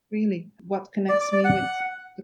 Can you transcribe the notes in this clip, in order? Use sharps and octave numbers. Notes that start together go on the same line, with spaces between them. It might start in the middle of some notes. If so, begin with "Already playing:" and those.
D5
D6
D5
F#5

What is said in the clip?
really, what connects me with the